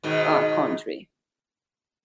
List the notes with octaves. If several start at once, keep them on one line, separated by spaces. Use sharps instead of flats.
G#2 B2 D#3